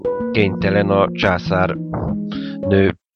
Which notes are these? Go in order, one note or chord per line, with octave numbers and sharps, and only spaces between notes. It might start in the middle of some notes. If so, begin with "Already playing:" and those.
B4
A#3
F3
F3
A#3
E3
D#4
G#3
C#4
C#5